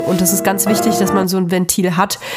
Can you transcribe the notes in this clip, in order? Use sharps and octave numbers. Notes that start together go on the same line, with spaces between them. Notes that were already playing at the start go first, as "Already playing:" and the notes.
Already playing: E4 E5
A#2 G3
A#2 G3 E4 E5
F4 F5
F4 F5
A#2 D4 D5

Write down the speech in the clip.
Und das ist ganz wichtig, dass man so ein Ventil hat.